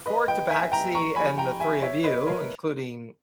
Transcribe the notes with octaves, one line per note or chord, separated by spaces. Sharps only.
B4 D#5
D#5 G5
E5 G#5
G5 A#5
A#5 C#6
G#5 B5
G5 A#5
E5 G#5
C#5 E5
B4 D#5
A#4 C#5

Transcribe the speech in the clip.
four tabaxi and the three of you, including